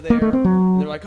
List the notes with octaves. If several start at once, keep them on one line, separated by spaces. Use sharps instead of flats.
A#3
A3
C4
F#3